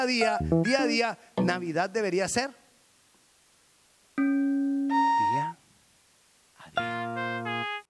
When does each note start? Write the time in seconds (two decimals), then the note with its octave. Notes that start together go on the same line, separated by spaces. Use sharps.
0.21 F5
0.40 D#2
0.52 E3
0.65 G#6
0.79 D4
1.38 B1
4.18 C#4
4.91 A#5
6.77 A#2 F4 F5
7.17 C5
7.46 G#4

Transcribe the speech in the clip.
a día, día a día, Navidad debería ser día a día.